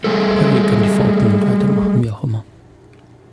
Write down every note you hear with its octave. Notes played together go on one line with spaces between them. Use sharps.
G3 G#3 A4